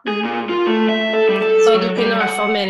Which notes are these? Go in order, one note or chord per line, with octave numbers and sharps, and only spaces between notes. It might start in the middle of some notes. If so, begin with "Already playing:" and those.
G#4
A#2
F4
A3
E5
A4
G3
A4
F#3
G3
F#5